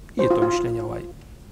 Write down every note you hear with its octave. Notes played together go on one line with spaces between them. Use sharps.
C5
F4
F4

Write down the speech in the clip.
nije to mišljenje ovaj,